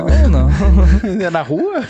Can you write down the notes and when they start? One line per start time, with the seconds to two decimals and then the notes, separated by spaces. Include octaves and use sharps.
0.09 C#2
0.64 C2